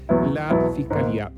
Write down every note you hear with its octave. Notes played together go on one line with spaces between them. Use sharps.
E2 B2 F#3 B3 E4
E2 B2 F#3 B3 E4
G#2 D#3 A#3